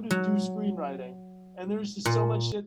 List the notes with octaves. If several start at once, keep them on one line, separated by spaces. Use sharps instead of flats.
F#3
A#2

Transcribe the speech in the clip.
to do screenwriting, and there's just so much shit